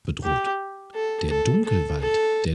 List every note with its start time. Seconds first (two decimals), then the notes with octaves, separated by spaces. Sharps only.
0.24 G4
0.95 A4
1.30 A4
1.65 A4
2.01 A4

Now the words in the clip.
bedroht. Der Dunkelwald, der